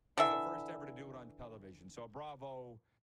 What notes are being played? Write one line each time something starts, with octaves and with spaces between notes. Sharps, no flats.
D3 E3 E5